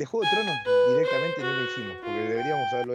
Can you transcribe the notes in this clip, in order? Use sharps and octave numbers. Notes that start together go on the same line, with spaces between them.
G#5
B4
C5
F#4
F4
G5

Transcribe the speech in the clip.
de Juego de Tronos directamente no lo hicimos, porque deberíamos haberlo